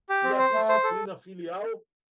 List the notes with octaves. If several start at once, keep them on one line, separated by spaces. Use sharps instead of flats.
G4
C4
C5
A3
C5
A4